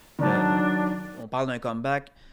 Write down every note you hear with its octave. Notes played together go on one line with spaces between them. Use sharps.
D#3 F#3 D4